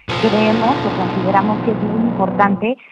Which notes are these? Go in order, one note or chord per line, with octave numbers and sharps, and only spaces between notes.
B1 F3